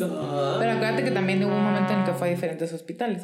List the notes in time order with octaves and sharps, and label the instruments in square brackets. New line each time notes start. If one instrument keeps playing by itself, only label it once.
[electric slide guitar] C#3 [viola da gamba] F#4
[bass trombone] F#3